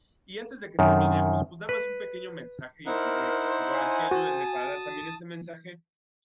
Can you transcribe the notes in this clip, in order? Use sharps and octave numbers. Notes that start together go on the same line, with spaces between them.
F#2 C3 D#3
B4
D#4 E4 A#4 C5 F#5
G#5
F#4 A5 D#6